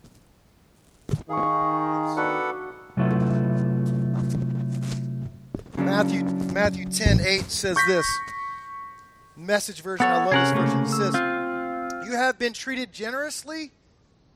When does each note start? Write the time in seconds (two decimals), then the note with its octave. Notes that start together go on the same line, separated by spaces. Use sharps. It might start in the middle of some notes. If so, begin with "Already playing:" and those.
1.29 D#3 G#4 F5 C#6
2.17 B3 D4 F#4 A4 B4 F#5
2.97 C3 F#3 A3 E4 F4 B4
5.77 C#3 F#3 C#4 D4
7.76 C#6 G6 A#6 B6
10.00 B3 A4 C#5 F#5
10.32 C3 C#4 G#4 A#4 F#5 C#6
10.52 C#3 A3 A#3
10.92 E6
11.14 C4 F4 F5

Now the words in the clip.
Whoops. Matthew Matthew 10 8 says this. Message version, I love this version. It says, You have been treated generously,